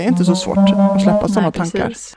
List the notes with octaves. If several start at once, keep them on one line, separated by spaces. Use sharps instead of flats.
F3
F#3
G3
G#3
G3
G3
G#3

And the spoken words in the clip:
är inte så svårt att släppa sådana tankar.